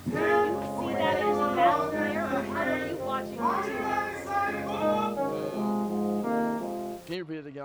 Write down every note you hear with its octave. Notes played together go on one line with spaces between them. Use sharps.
A#2 F#3 G#4
F2 C#3 G#3
G#2 F#3
C3 F3 G#3 G#4
F#2 D#3 F#3 F4
G#2 F3 G#3 D#4
C3 F3 G#3 C#4
F2 C3 D#3 C4
F2 C3 F3 G#3 C4
F#2 F3 G#3 A#3
F2 C3 F3 G#3 C4
F2 C#3 F#3
F2 C#3 F3 G#3
A#2 G#3 D#4
G#2 D#3 F#3 C#4
C3 F3 G#3
G#2 F3 G#3
F2 C3 D#3 A#3
F2 C3 F3 G#3